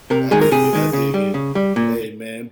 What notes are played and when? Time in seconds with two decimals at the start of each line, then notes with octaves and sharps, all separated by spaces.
0.10 C3 A#4
0.31 D#3 G#3 G#4
0.41 A#4
0.51 C3 G#4
0.73 D#3 G#3
0.93 C#3
1.14 G3
1.34 C#3
1.55 G3
1.76 A#2